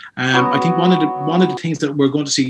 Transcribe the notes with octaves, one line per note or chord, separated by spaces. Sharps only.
F#3 B3 F#4